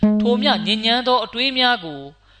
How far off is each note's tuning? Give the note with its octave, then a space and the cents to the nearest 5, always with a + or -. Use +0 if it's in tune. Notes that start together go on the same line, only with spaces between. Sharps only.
G#3 +30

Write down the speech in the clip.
ထိုမြညဉ့်ညမ်းသောအတွေးများကို